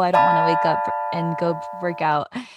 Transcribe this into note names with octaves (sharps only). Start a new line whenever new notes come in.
D5 F5 A5 B5